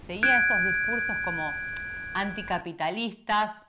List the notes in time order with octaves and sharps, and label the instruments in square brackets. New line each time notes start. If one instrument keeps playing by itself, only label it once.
[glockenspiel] F#6 G#6 D7